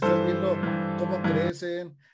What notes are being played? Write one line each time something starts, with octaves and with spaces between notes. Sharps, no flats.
G2 E3 A4 C5
G2 E3
G2 E3